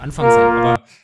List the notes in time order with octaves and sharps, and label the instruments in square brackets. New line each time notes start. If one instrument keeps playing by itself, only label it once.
[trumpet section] A#3 F4 A#4